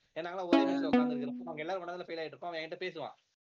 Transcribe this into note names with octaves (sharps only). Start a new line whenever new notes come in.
C#4 E4
B3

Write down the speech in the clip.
ஏன்னா ஒரே பெஞ்சில் உட்காந்து இருக்கிறப்ப அவங்க எல்லாரும் மனதில் ஃபெயில் ஆயிட்டு இருப்போம் அவன் என்கிட்ட பேசுவான்.